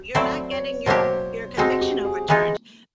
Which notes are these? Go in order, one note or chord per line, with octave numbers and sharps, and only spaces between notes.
F#3 A3 C4 E4 D5
C#5
B2 F#3 A#3 D4 G4 C5
B2 G#3 C4 D#4 F#4
G4
G#4
E3 G#3 B3 D#4